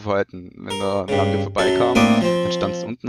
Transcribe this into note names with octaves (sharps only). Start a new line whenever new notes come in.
A#4
G2 C#3
F#2 F#3 A4
A2 A#3 C4 D4 D6 D#6
F3 C4